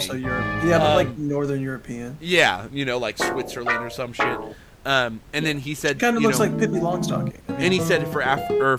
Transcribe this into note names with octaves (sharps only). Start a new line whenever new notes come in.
A1 G#2 G#4 D5
G1 C#2 F3 F#4
A#4 B4 D5 D#5 F5
A2 D#3 G#3 C#4 G#4 A4
D#3 A3 B3 C#4
A3 E4 G4 A4 D5
F4 E5 G5
D#3 F3 G#3 A#3 C4
C3 C5 D#6
C#4
C#3
E3
D#3
D5
G4
F5
G#4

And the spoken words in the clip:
also Europe. Yeah, but like Um, Northern European. yeah, you know, like Switzerland or some shit. Um, and then he said, Kind of looks know- like Pippi Longstocking. I mean, and he said for Af- or